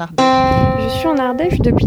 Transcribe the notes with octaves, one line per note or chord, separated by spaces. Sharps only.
C4